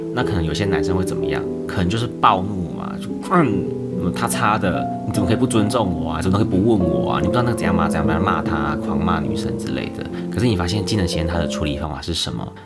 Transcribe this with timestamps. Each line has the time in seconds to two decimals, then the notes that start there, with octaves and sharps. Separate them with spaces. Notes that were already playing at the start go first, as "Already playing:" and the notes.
Already playing: E3 A4
0.21 E3 G#4
0.62 D4 G4
0.90 F#4
1.03 D4
1.17 G4
1.45 B3
1.85 E3
2.27 B3
2.68 G3
3.09 C#4 G#4
3.37 G4
3.50 B2 A4
3.64 G#4
3.92 F#3 B4
4.33 B2 E5
4.74 C#4 F5
5.15 B2 E5
5.57 C#4
5.98 B2
6.39 A2
6.80 F3 C#5
7.21 A2 C5
7.63 G#3 B4
8.04 A2 A#4
8.45 A2
8.87 G#3 A#4
9.28 A2 A#4
9.69 C4
10.10 F3
10.51 F3 A4
10.72 A#4
10.92 F3 B4
11.13 C5
11.34 G#3 D5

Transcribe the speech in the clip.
那可能有些男生会怎么样？可能就是暴怒嘛，就 嗯。么他擦的，你怎么可以不尊重我啊？怎么可以不问我啊？你不知道那个怎样骂怎样骂骂他，狂骂女神之类的。可是你发现金能贤他的处理方法是什么？